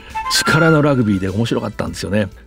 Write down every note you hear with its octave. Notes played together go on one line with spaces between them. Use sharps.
A5
C6
G6
F6